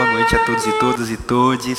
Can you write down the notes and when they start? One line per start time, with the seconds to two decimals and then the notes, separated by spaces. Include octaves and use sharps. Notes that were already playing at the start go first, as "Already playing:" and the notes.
Already playing: A#4
0.63 A4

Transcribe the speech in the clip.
Boa noite a todos e todas e todes.